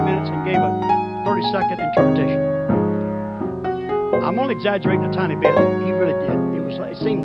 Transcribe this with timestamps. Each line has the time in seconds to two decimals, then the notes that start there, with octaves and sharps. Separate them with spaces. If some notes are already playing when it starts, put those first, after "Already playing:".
Already playing: F#2 D#3 G#3 F#5
0.54 G#2 F#3 F#5
0.82 A#5
0.89 G#5
1.25 A#2 G#3 A#5
1.44 G#5
1.61 G#5
1.79 F5
1.97 F2 C3 D#3 G#3 C#5
2.69 G#2 F3 G#3
3.40 F2 C3 F#3
3.64 F#4
3.89 G#4
4.12 A#2 F#3 C5
4.84 G#2 D#3 F#3
5.45 C5
5.56 G#2 F#3 C#5
6.28 C3 F3 G#3
7.00 C3 D#3 G#3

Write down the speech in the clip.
minutes and gave a 30 second interpretation. I'm only exaggerating a tiny bit. He really did. It was. It seemed